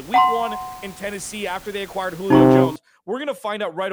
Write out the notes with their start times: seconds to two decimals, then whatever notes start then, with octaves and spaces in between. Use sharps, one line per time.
0.14 F#5 A#5 C6
2.30 C3 D#4 A#5 C#6